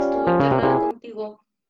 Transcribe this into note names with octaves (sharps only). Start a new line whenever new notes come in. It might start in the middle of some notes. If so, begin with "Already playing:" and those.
Already playing: G3 C#4 F4 G4
F3
C#3
C3
C3 E4 G#4 E5